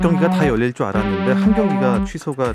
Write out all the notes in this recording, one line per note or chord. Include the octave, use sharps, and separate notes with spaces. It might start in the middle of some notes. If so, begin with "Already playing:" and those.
Already playing: F#3
G3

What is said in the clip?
경기가 다 열릴 줄 알았는데 한 경기가 취소가